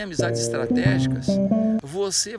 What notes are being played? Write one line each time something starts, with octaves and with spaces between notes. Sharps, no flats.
A#2
B3
C3
G3
A3